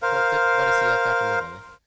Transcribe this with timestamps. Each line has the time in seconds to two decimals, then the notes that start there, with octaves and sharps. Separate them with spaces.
0.02 A#4 C5 F5